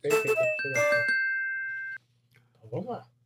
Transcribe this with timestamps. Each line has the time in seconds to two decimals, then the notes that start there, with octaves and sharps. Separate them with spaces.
0.11 A4 E7
0.27 A4 E7
0.36 E5
0.43 D#5 E7
0.59 G6
0.76 D5 C7
0.92 G6
1.08 G6